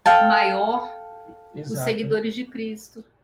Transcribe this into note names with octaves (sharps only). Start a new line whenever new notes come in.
A4 F5 G5 A5